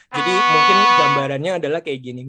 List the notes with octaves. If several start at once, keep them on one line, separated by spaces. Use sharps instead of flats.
B3 C#6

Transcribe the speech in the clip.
Jadi mungkin gambarannya adalah kayak gini.